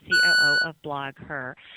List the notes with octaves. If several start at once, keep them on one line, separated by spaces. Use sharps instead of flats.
F#6